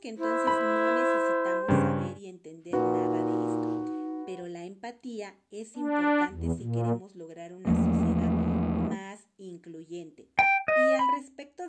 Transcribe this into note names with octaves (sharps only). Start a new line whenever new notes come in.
E4 C5
B5
G2 C#3
A#2 D#4 F#4 B4
D4
E2
A#2
E2 F3 A3 A#3
G5
D#5
B5